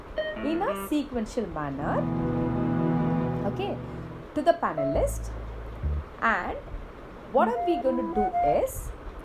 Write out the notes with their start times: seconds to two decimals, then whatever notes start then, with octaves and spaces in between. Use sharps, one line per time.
0.18 D#5
0.36 A2
0.53 E2
0.68 G3
1.75 D2 B2 E3
4.77 E5
4.95 A1
5.83 D2
7.37 A3
7.54 F5
7.83 E4
8.14 F#5
8.33 F5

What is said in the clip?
in a sequential manner. Okay, to the panelists and what are we going to do is